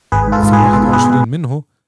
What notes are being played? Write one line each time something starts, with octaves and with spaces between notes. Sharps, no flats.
G#1 G#4 B4
G#2 F4 A4
G#1
G#4 B4
G#2
B2 F4 A4
G#3 G#4 B4
B2